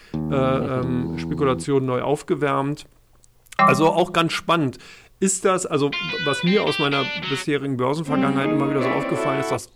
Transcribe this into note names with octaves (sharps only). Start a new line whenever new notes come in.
D#2
E2
E3 G3 G5 C6 D6
F4
B4
C4
G4
D4
F#3
D2 F#3 G3 C4
D#3 A#3 D#4 G#4
C4 C#4 E4 B4 C#5 D5
E4 F#4 A4